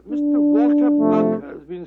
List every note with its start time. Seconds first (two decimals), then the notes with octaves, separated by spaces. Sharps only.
0.12 D4
0.96 C3 F3 A3